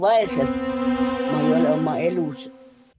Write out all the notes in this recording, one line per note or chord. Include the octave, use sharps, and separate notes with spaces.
B3 C4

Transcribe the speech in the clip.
vaeselt ma ei ole oma elus